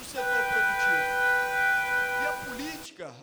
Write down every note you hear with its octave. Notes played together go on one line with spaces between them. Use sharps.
B4 G5